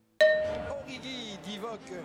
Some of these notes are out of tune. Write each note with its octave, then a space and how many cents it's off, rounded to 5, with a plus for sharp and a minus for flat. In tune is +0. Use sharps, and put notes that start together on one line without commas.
D#5 -10